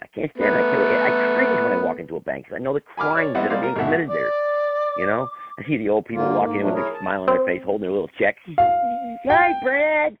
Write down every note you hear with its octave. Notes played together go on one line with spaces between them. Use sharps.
A3 B3
G#5 B5 D6 F6
C#5 D5
G3 B3 C4 E4 D#5 F#5
G3 G#3 A#3 C4 D5 F5
A#4
G#1 B2 A3 E5 F#5
D5 D6
D3 A#3 F4
G#2 A#3
A#2 F3 F#3 A3 D4
E4 G#4 A#4 C#5
A5
C4
F5
G5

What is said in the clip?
I can't stand it. I can't, I cringe when I walk into a bank because I know the crimes that are being committed there. You know, I see the old people walking in with a big smile on their face, holding their little checks. Hi, Brad.